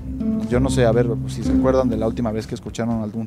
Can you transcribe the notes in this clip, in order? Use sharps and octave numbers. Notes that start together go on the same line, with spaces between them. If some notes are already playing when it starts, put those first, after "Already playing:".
Already playing: C2 C3
A3
C2 C3
C2 C3 C4